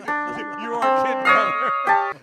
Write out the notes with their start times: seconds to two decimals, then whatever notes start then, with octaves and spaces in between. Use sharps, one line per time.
0.08 D4
0.82 C4
1.25 C#5 D#5 F5
1.87 G4 A5